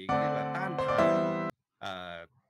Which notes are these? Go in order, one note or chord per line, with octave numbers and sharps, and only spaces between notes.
D3 A3 C4 D5 F#5
C5
D5
E3 G3 B3 C5 E5